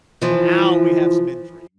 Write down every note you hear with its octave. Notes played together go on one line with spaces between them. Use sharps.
E3 F3